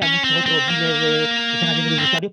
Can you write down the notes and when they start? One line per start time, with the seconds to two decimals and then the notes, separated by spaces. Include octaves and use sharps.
0.02 C#4
0.24 C4
0.46 C4
0.68 A#3
1.98 C4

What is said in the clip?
a muchos otros miles de, decenas de miles de usuarios